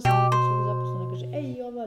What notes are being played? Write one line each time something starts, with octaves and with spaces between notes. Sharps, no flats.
B2 G4
C5